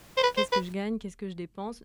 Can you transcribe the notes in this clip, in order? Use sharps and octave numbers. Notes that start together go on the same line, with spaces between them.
C5
B4
C5
B4